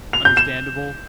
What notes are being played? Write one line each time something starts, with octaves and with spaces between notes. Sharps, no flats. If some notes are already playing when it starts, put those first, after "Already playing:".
F7
G6
E7